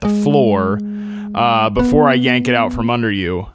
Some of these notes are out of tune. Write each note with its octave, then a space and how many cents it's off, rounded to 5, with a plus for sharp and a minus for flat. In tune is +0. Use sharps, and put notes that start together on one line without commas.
G#3 -5
B3 -5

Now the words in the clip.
the floor uh, before I yank it out from under you.